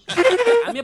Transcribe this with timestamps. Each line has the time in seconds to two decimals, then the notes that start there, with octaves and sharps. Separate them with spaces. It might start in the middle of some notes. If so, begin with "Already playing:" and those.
0.17 F4
0.24 C5
0.31 F#4
0.38 B4
0.45 A#4